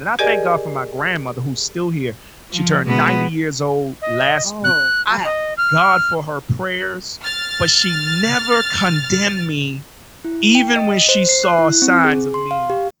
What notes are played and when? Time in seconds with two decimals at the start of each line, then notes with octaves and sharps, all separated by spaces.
0.19 G4 G#4 A#4 D5 D#5 G#5
2.51 F3
2.86 B2 G#3 B3
4.02 D#5
4.64 F#6
5.25 D#5
5.58 F6
7.22 F6 A6
10.25 E4
10.55 G5
10.76 D#5
11.09 C5
11.29 C7
11.44 F#6
11.59 E4
11.82 C4
12.04 G#4
12.34 C6
12.51 F5
12.70 G4